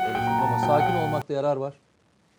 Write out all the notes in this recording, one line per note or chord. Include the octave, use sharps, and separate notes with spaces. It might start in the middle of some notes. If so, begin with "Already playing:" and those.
Already playing: F#3 F#5
A#2 G5
A#5
A#2 A5
F#3 G5
F#5
F#3 G5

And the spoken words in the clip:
Öyle söyleyeyim. Ama sakin olmakta yarar var.